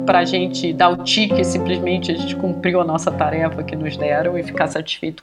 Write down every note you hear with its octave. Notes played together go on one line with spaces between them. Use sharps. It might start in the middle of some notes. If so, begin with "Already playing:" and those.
Already playing: C3 F3 C4
A#4
C#5
A#4
F#2 F3 C4 C5
A4
C#4
F#2 C#3 F3 A#3
C5
D#5
C#5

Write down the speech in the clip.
para a gente dar o tique, simplesmente a gente cumpriu a nossa tarefa que nos deram e ficar satisfeito